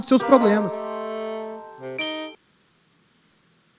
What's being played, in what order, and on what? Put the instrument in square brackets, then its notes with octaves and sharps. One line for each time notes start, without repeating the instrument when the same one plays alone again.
[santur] A#3 G4 [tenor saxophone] B4
[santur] A4 A#5 C6 [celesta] D#5
[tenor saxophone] A3
C3
[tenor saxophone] D#4 [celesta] D7 G7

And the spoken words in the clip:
dos seus problemas.